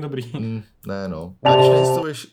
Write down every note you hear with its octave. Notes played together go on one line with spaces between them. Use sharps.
C3 D5 A5 F7